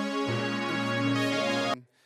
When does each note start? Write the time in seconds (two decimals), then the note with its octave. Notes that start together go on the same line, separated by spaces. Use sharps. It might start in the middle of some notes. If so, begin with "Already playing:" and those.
Already playing: G#3 C#4 C#5
0.11 C#4
0.28 A#2
0.46 A#2
0.63 A#2
0.80 G#3
0.98 A#2
1.14 C#4 D#5
1.32 G#3 F5
1.50 A#2 G#5